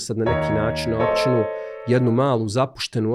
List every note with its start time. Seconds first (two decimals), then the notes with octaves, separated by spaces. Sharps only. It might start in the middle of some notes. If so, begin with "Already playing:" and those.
0.26 D#2 C#5 A#5
0.99 A4 C5 C#5 D#5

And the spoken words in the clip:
sad na neki način na općinu, jednu malu zapuštenu